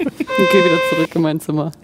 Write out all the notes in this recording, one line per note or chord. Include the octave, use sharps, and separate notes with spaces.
C5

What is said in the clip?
und gehe wieder zurück in mein Zimmer.